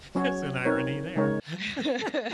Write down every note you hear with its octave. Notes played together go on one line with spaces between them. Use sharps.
F#3 C#4 F#4 C#5
C4 D#4 A#4 C#5
C#3 G#3 D#4 A#4 C#5